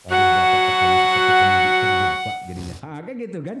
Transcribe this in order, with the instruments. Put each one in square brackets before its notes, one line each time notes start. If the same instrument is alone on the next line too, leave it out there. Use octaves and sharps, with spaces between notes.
[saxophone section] F#3 F#4 [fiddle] F#5